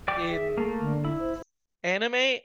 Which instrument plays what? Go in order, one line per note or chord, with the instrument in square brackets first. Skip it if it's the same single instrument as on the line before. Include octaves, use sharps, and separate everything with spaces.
[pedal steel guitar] D5 G5 D6
[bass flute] G#4 [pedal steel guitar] E5
[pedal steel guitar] A3 A#3
[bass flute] D3
[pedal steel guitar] E4
[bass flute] C5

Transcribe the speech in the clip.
in anime